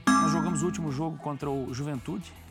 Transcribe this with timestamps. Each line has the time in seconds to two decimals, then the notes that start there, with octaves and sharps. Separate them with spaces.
0.07 G#3 C4 D6 G#6